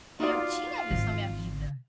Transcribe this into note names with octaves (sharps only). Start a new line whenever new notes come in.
D#4 F4 F#4 D5
G#1